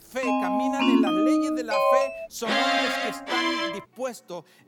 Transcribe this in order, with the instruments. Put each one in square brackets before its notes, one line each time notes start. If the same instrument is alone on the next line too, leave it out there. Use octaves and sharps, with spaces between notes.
[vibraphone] C4 D#5 G#5
A#3 C4 C#4 F4
D#4 D#5
C#5 D#5 G5 C6
E5
[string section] C4 C#4 D#5 F5
E4 D5 C6